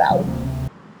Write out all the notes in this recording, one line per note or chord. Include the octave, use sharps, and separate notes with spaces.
C3 F3 G3
D2 A#3 C4
C3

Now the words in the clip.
algo.